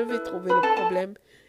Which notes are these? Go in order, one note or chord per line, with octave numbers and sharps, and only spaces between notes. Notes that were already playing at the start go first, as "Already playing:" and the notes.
Already playing: A4
E4 B4
B4 B5
A4 A5
A4 A5